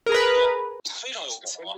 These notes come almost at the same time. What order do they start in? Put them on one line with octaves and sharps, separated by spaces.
A#4 G#4 A#5 B4